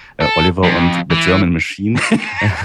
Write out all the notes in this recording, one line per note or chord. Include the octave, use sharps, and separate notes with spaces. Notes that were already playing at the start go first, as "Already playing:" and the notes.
A4
F2
E3